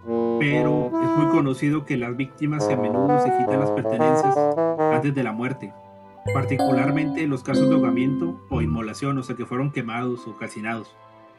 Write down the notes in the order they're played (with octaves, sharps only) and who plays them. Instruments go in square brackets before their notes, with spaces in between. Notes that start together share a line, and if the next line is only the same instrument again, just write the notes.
[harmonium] A#2
B2
E4
[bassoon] G#2
G#2
G2
B3
F#4
G#2
A2
D#3
G4
D3
E3
D#3
[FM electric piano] G#2 B4 C7
C#4 C5 D5 F5 F#5
G#3 C4 F4 C5
E2 D#3